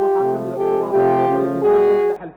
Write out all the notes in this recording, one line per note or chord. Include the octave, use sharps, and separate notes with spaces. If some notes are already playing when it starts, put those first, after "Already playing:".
Already playing: F4 G4
C3 F3 A3
C3 F3 G#3 G4 A4
C3 F3 A3 F4 G4
C#3 F3 A3
B2 G3 F#4 G#4